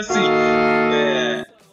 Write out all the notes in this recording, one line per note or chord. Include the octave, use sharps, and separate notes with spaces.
D#3 A#3 F#4 A4 D#5 F5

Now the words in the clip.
assim: é,